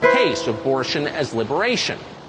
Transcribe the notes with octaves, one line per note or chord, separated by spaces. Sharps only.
E4 B4 C5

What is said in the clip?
case abortion as liberation.